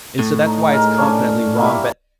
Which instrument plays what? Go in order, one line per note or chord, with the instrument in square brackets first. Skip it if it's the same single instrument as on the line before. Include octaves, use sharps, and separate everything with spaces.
[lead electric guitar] A2
[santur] D#4
G#3 A#4
C#4 D4 G#5
A#3 E4 G4